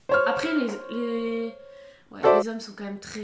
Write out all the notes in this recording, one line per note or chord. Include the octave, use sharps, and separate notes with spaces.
C5 C#5 F6
F#4 A4 C5 D5 E5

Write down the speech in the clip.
Après, les, les, ouais, les hommes sont quand même très.